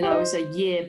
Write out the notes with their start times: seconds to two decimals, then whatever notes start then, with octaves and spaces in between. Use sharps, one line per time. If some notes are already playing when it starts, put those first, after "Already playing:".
0.03 G4
0.11 D#4
0.19 C5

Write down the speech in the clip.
know, I was a year